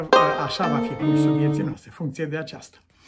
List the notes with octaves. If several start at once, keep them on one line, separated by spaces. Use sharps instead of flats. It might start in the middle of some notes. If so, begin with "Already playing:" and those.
G4 C5 D#5
A#3 A4
D3 D#4